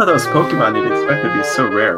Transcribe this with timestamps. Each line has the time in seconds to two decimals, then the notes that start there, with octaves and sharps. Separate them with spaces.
0.09 A#2 G#4
0.24 G#2 G4
0.40 C4
0.56 D#3
0.73 D#3 F#4
0.89 D#3 G4
1.06 G#2 G#4
1.22 F3
1.38 D3
1.53 F3
1.69 G#3 G#4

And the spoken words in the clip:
of those Pokemon you'd expect to be so rare,